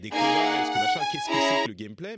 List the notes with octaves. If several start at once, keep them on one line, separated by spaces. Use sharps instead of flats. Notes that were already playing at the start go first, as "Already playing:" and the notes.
A#3 D#4 G#4 G#5
F#5
F#5
G#5
C#4 E4 G#4 A#5